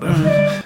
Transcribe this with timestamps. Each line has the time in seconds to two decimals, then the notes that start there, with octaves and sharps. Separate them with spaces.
0.08 D3
0.23 G3 D#5
0.29 D5
0.38 G3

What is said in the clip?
det. Mm.